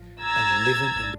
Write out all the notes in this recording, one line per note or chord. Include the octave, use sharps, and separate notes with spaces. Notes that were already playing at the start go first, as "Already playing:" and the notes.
A#5 E6 G#6 A6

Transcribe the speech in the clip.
and living in the